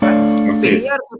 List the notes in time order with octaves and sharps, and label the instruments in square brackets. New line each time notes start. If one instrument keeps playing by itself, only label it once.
[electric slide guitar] A3 D4 A4 C#5 D5 F5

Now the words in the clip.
sea, pelearse